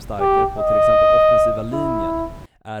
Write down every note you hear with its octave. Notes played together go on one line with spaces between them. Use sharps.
G4
D#5
E4